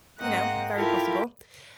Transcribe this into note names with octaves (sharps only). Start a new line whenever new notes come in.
G#2 A#3 C4 D#5 F#5 F#6
E4 F4 G4 A4 A#4 F5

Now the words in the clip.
you know, very possible.